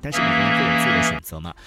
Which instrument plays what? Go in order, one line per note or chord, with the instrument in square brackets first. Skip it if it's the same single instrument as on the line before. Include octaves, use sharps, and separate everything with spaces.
[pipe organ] E3 A#3 C#4 G#4 E5